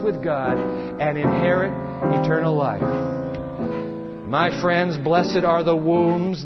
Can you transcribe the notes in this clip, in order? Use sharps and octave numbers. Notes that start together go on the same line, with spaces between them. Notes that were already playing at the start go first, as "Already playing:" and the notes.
Already playing: G2 E3 G#3 C4
C2 A#2 F#3 B3 D#4
E2 C#3 F#3 A3 C4
D#3 G3 C4 F4
E2 C#3 E3 G#3 C4
A2 E3 G#3 B3 E4
C3 E3 A3 C#4
A2 F#3 A#3 D4 G4
G#2 E3 A3